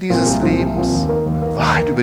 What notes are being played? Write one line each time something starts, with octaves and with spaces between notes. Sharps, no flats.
A#2 F3 C4
C2
A#2 F3 C4
C2
A#2 F3 C4
D#2
D#3 A#3
D#2
D#3 A#3
D#2
D#3 A#3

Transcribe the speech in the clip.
dieses Lebens, Wahrheit über